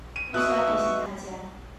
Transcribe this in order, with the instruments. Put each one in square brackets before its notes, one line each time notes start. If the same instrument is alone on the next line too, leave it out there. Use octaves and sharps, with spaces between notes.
[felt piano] D#7
[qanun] B2 [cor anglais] E5 [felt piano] C#6 D#6 F#6
[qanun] D#4 D6 [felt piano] C#6